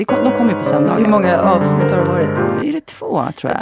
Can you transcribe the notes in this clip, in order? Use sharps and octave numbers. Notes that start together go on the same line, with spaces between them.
G#2 B4 C#5
G#2
G#2
C#3 C5 D5
G#3
G#3
F#2
G3
D3
G2 A#4 C5
G2
G#3
A#2 F4 G4